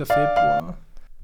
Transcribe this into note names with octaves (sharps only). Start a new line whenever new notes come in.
D4 D5 F5
F5